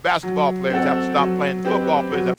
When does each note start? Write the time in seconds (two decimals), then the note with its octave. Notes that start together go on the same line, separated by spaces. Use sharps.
0.23 F#3
0.70 C4 F#4 A4
1.17 F#3
1.65 C4 G4 B4
2.12 F#3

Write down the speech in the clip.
basketball players have to stop playing. The football players have